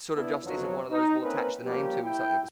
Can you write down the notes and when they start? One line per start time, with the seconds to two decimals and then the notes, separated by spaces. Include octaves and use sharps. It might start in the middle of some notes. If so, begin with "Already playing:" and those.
0.16 B3 D4 E4
0.44 F2 B2 D3 F3 F#3
0.91 D#4
1.23 A#3 C4 C#4 A#4 B4
1.64 F3 G3 A#3 C#4 G4
2.03 E4 G5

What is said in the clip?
sort of just isn't one of those we'll attach the name to something that was